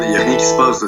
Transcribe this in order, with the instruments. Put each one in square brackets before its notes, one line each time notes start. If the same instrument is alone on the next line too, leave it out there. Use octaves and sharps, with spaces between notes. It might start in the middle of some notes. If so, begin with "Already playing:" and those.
Already playing: [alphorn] E3
[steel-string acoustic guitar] A4 B4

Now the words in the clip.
Il y a rien qui se passe, là.